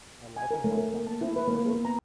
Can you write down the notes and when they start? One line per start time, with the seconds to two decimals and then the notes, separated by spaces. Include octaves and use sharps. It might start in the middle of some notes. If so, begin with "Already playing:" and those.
0.37 G#5
0.51 A#4
0.64 A3
0.77 A#4
0.94 A#3
1.07 A5
1.21 E4
1.36 B4
1.48 A#3
1.71 B3
1.85 A#5